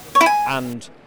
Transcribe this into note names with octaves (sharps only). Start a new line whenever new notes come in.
C#5
E4
G#5